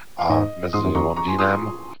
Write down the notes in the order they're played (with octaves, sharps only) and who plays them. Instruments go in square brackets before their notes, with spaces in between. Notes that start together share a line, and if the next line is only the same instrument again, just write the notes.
[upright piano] F5
[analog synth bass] G#2 [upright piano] D#5
[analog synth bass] G#2 [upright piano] C6 D#6
[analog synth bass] F#2
[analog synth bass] F2 [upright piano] A#5 C#6
[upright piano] A#5 C#6
G#5 C6
C6 D#6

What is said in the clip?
a mezi Londýnem,